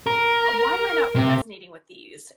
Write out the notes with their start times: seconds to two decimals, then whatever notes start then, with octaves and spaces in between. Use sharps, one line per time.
0.06 A#4
1.16 C3